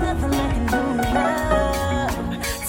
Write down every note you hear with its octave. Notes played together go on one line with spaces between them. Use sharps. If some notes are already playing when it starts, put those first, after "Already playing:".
Already playing: E3 F#5
C#3
B3 F#5
F#5
B2 F#5
E5
F#3 D#5
B2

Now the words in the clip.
nothing like a new love